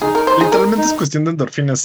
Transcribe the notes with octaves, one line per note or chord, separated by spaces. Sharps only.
D#4 G#4
A#4
C5
G#4
A#4
D#4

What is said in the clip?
dude. Literalmente es cuestión de endorfinas.